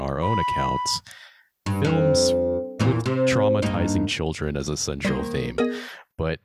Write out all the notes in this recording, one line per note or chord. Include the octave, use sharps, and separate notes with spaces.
B5
G2
F2
E2 A#2 E3
C3
G2 A#3 D#4
D#3 G3 A#3 C5
B3 G#4 A#4 D#5